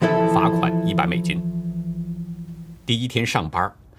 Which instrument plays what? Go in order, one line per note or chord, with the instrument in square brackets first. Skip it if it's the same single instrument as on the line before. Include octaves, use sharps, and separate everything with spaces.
[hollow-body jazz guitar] E3 F3 E4 A4 E5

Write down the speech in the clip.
罚款一百美金。第一天上班，